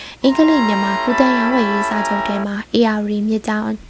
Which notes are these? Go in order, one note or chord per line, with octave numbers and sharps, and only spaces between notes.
A3 C#4 E4 G4 A#5 C6
A5 B5
A5 B5
G#5 A#5